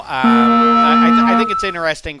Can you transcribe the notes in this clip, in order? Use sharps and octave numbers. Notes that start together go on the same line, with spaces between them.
A#3 E6